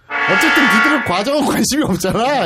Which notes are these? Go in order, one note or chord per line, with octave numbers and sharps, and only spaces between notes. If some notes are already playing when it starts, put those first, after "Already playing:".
A#3 B3 C#4 D4 A4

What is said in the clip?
어쨌든 니들은 과정은 관심이 없잖아.